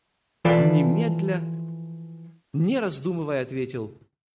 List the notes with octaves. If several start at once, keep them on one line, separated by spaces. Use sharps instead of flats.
E3 F3 F4 A4 B4 D5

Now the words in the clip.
немедля, не раздумывая, ответил,